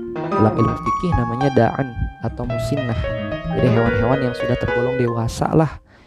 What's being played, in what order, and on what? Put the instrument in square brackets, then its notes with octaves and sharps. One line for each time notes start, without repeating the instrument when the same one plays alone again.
[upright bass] C#3
D#3
E3
[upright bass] G3 [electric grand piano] D#6
[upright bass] C#3 [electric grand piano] C#6
[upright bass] D#3
E3
[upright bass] G3 [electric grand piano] C#6
[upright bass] G3
[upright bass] E3 [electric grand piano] G#5
[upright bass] C#3
[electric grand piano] G5
[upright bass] B2
[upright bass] A#2 [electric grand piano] E5
[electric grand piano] D#5
[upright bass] A#2 [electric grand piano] C#5
[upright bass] G#2
[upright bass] D#3 [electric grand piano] D#5
[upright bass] E3
[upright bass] E3 [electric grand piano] C#5
[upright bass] G#3
[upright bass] G3 [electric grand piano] A#4
[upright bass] A#3 [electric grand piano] B4
[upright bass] B3
[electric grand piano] D#5
C#5
B4